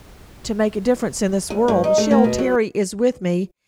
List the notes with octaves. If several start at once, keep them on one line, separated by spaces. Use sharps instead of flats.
D2
G2
D#4
A3
A#3
B2
F#3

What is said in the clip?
to make a difference in this world. Michelle Terry is with me.